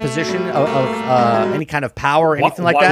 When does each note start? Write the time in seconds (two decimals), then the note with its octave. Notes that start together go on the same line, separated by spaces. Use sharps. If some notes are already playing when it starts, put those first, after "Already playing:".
Already playing: A3
0.21 F#3
0.29 G3
0.55 A#3
0.66 A3
0.86 A#3
0.93 A3
1.18 G#3
1.34 F#3
1.43 G3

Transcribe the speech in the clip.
position of, of uh, any kind of power or why, anything like why that.